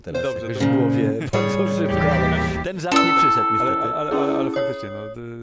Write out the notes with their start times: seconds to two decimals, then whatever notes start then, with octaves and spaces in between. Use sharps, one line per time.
0.15 C5
0.60 A#2 C#3
1.33 A2 G3 G#4 C#5
1.88 D#2 E3 G4
2.92 C#4 E4 A4 E6
4.11 C#4 E4 G#4
4.54 C#5 D#6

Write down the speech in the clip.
teraz Dobrze, jakoś to- w głowie bardzo szybko, ale ten żart Ale nie tak- przyszedł niestety. Ale, ale, ale, ale faktycznie, no,